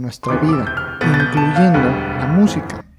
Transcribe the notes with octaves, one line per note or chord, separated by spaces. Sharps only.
C6
E1 D2 C3 E3 B3 D6
D6
E6
G6
F6
B1 B2 B3 A6
A6
G6
A5
F5
E1 D2 D3 G3 B3
G1 F2 E3